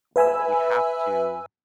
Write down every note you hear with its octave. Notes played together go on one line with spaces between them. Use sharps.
B4 E5 G#5 B5 E6